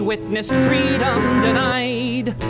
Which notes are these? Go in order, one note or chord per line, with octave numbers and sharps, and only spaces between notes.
F2 C3 F#3 C4
G#3
C4